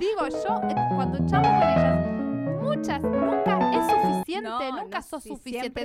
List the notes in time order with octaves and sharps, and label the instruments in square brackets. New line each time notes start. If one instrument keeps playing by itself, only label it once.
[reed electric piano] D#4 [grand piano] B4
[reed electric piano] A4 [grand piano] D#5
[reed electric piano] G#3 [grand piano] F#5
[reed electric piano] G#3 [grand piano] F#5
[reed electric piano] B2 [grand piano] G#5
[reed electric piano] F#3
E2
E2
[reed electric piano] C#3 [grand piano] F#5
[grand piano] G#5
[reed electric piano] G#3 [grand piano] F#5
[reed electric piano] E2 [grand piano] E5
[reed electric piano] E2 [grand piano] D#5
[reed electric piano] F#3
A3
C#4
B2
[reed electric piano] D#3 [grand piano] C#5
[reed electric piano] A3
D#4
E2
[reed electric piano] A3 [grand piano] B4
[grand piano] C#5
[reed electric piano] C#4 [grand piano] E5
[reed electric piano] G#4 [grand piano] F#5
[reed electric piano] F#3 [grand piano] G#5
[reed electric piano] B3 [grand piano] A5
[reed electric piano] E4 [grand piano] A5
[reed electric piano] A4 [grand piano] G#5
[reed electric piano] F#3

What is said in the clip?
digo, yo eh, cuando charlo con ellas, muchas, nunca es suficiente, No, nunca no, sos sí, suficiente.